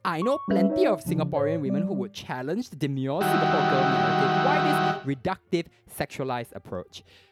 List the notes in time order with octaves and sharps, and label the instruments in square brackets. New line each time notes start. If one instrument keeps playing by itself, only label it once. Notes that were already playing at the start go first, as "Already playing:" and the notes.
[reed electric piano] C#6
G3 C#4 B4 E5
D#4 C#5 E5
D2 C#3 F3 D4
A2 C5 C#5
G3 D5
[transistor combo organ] D#3 F#3 G3 E4 F#4 G4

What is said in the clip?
I know plenty of Singaporean women who would challenge the demure Singapore girl narrative. Why this reductive, sexualized approach?